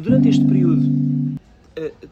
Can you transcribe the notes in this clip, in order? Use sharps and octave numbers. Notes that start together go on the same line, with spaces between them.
D3 G3 B3 C#4